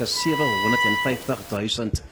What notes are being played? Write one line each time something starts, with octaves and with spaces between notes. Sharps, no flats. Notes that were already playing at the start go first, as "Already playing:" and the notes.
B5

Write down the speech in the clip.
is 750 000